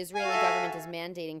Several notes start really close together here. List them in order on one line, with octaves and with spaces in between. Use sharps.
G#5 F5 F#4 A4 E5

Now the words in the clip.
Israeli government is mandating